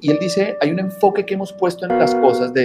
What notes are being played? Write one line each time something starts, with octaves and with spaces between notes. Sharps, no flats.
D5
B3 F#4 A#4 B4 F5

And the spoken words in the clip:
y, él dice, hay un enfoque que hemos puesto en las cosas de